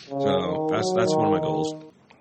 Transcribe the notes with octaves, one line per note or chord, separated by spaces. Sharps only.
C#3
D#3
F#3
D#3
D#3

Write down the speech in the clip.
So that's that's one of my goals.